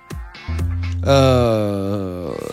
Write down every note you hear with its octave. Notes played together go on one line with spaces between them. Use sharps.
E2
F2